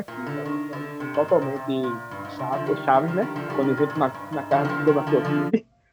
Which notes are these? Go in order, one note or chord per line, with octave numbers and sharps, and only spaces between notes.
A#2
D3
D#3
D3
C3
G#2
A#2
C3
C3
A#2
G2
G#2
C3
D3 F3
D#3 G3
D#3 G3
D3 F3
D#3 G3
D3 F3
D#3 G3
D#3
A#2
A#2
G#2
G2
G#2
D3 F3
D#3
D3 F3
D#3
D3 F3
D3 F3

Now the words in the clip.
aqui. Pra mim aquilo ali foi totalmente chave, Chaves, né? Quando eles entram na, na casa de Dona Clotilde.